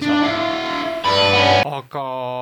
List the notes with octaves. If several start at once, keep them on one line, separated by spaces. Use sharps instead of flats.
D4
E4 F5
G2 B4 D5
B3 C#4